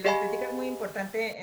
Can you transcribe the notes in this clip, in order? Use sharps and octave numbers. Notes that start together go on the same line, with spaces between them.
G4 G#4 D#5 F5 G#5 B5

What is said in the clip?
la estética es muy importante